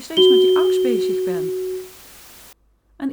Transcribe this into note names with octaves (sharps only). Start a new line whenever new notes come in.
F#4 G7